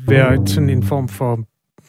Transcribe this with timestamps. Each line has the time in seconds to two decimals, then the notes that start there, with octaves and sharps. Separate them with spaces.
0.08 A2
0.15 D3
0.23 B2
0.30 F2
0.37 G2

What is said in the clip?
være sådan en form for